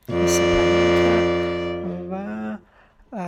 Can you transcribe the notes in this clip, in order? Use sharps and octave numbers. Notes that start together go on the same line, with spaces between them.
F2 D5